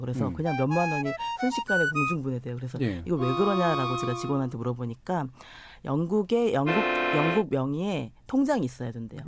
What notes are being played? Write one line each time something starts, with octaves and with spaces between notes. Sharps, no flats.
G5
G#5
E5
A#5
F#5
A#5
F#6
D#6
F4 C#6 D#6
F#2 B2 D3 A3 C4 F4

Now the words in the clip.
그래서 음. 그냥 몇만 원이 순식간에 공중분해돼요. 그래서 예. 이거 왜 그러냐라고 제가 직원한테 물어보니까 영국의 영국 영국 명의의 통장이 있어야 된대요.